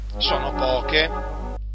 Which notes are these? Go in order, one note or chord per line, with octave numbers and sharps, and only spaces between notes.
G#2
F#3 D4 G#4
G#2
F#3 D4 G#4
G#2
F#3 D4 G#4
G#2
F#3 D4 G#4
D#3
F#3 B3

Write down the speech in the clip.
sono poche,